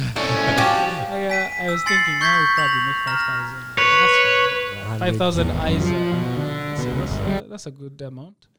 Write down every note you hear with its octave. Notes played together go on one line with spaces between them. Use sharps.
C2 A3 C#4
F3 F#4 G4
G#5 B6 D#7
E6
G#5 C6 A6 C7 C#7 F#7
C#6 G6 G#6 A#6 B6
A#6 F7 F#7
A#5 F6 A#6
B4 C#5
E2
G#1
F#2
F3
B2
D3
B2
C#2
G1
G3